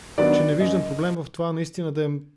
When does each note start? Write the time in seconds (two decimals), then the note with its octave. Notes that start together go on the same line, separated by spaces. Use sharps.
0.18 D#3 F#3 B3 D4 D5
0.60 F#2 D#5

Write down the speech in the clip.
че не виждам проблем в това наистина да е